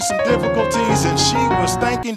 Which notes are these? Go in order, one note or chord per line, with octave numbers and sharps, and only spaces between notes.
F5
D#5
C#5
D#2 C#3 F3 C5
C#5
C5
A#4
F#1 F2 C#3 G#4
G#4
G#4
A#4
A#1 A#2 F#3 F#4
F#4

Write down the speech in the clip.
some difficulties and she was thanking